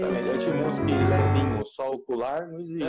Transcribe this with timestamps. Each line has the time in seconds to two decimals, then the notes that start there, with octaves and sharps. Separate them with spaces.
0.09 F#3 D5
0.23 D5
0.28 A#3
0.37 C#5
0.46 C#3 B4
0.64 G#3 F#4
0.77 G1 E4
0.92 F4
1.00 G1 F#4
1.18 A#1 A4
1.36 A#1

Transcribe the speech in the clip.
Exatamente. Antimúsculo levinho, só ocular, não existe.